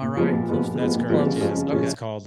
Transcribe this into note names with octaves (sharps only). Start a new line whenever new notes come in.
A#2
F3 G#3 B3
A#2
F3 G#3 B3
A#2
F3 G#3 B3
A#2
F3 G#3 B3
C#3
F3 G#3 C#4
C#3
F3 G#3 C#4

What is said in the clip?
I right? Close to that's correct. Close? Yes. Okay. It's called